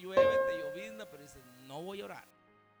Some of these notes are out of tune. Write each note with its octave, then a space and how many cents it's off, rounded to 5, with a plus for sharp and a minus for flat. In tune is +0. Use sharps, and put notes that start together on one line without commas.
C5 +35